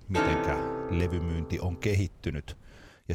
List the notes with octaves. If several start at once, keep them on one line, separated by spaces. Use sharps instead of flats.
C3 E3 A#3 C#4 D#4 A4